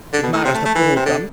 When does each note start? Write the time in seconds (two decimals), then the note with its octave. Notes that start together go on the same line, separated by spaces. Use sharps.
0.13 D3
0.23 B2
0.33 A2
0.45 C3
0.54 A3
0.65 A3
0.75 E3
0.96 C3
1.06 D3